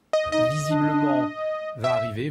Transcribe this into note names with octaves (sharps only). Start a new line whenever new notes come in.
D#5
D#4 D#5
D4
E5